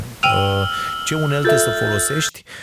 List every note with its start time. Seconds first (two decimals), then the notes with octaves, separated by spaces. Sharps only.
0.23 G5 E6 F6 D#7 F7
1.45 F4 A4 E5 G6 A6